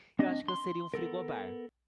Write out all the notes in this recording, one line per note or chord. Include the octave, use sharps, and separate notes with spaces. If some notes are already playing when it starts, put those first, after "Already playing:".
C4 D4 D#5
C6
B3 A4 A#4